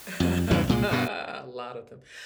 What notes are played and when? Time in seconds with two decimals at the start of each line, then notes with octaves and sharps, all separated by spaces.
0.20 F2
0.51 E2 G2 C#3 E3
0.68 C2 A#2 G#3
0.91 G2 B2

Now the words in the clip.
a lot of them.